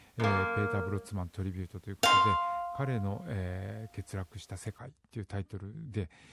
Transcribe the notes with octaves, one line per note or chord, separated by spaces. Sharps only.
F#2 A#3
F5 C6